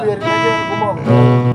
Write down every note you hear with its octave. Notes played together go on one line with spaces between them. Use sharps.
E4
B2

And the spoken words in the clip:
biarin aja. Gue mau mau